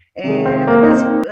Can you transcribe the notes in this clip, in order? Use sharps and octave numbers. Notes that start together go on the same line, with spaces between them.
C3 D#3 G#3
C4
A#3
D#4
C4